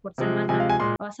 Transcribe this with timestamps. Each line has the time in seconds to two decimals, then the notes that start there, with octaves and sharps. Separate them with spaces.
0.18 C3 F3 G#3
0.49 C3 F3 G#3 G#5
0.60 F5
0.70 G#5
0.80 A#2 G#3 C6